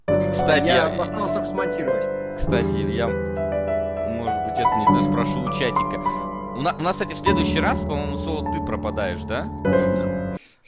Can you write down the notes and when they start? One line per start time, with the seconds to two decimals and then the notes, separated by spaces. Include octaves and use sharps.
0.08 G1 G2 D3 F#3 D5
0.39 F#5
0.68 E5
1.27 E5
1.58 B4
1.88 C5
2.47 E2 D3 G3
3.08 B4
3.37 E5
3.52 D5
3.68 E5
3.97 E5
4.27 F#5
4.57 F#5
4.65 B5
4.72 A5
4.87 G1 G2 D3 F#3 B5
5.47 D6
5.76 C6
6.06 B5
7.26 E1 D2 D3 F#3 B5
8.46 A5
9.65 G1 F#2 F#3 B4
9.73 C5
9.81 B4